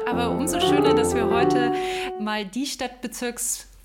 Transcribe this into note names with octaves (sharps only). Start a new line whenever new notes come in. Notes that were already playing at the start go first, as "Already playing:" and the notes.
Already playing: A4
F2
F2
F3
F4
F#4
D3 G4
G#4
F2 A4
F2
G4
F3
G4
D3 F#4